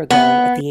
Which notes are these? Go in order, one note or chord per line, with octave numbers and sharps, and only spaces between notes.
B3